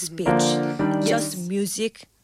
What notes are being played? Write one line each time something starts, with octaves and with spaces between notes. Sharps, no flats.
D3 F3 A#3 D4
D#3 G3 D4